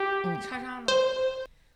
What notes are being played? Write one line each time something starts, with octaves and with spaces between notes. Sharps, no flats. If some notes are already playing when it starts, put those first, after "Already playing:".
Already playing: G4
C5